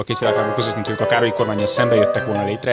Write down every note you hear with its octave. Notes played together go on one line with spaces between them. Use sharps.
F#4
F3 G#3 C#4
G4
E3 G#4
A4
G3 B3
A#4
E3 B4
C5
G3 B3 C#5
D#5
C3 G5
G#5